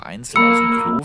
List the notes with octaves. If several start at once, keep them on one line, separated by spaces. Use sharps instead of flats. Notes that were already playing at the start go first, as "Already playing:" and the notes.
A#3 B5 E6 C#7